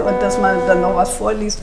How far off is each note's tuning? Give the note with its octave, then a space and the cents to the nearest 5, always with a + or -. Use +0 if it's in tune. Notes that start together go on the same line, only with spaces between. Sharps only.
B3 +5